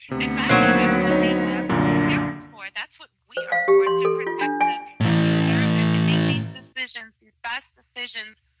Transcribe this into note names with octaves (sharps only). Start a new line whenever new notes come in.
D2 C3 B3
D#3 F#3 A#3 C4 F#6
D#4 C#5
C2 F#2 A#2 D3
C5
F5
G4
C6
A4
F4
D4
G#5
A2 E3